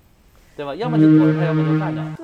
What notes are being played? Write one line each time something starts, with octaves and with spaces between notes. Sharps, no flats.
D#3